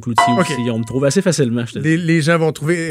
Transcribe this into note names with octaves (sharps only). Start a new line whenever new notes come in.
F5 B5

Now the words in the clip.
Cloutier aussi. On me trouve assez facilement, je te dis. Les, les gens vont trouver.